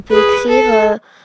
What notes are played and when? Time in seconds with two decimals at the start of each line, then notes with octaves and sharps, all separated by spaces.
0.11 G#4 B4
0.49 A4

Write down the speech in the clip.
peut écrire euh,